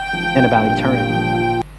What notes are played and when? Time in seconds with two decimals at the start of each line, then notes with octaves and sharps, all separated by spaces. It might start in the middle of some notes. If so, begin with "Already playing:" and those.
Already playing: G5
0.13 F3
0.38 G2
0.61 A#2 G5
0.85 A#2
1.09 F3
1.33 F4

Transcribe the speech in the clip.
and about eternity,